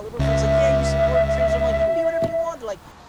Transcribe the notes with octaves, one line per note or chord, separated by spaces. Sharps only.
C#2 E5